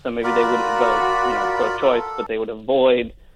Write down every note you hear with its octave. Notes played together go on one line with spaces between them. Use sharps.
F4 F#4 A#4 D5 B5
A4